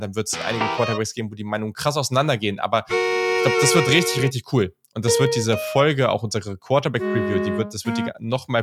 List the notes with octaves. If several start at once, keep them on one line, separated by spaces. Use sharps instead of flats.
E2
E4 G4 A#4
C#5 D#5
F#4 A#4
A#4
D#5
G#3 F#4
A#3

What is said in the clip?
Dann wird es einige Quarterbacks geben, wo die Meinungen krass auseinandergehen. Aber ich glaube, das wird richtig, richtig cool. Und das wird diese Folge, auch unsere Quarterback-Preview, die wird, das wird die noch mal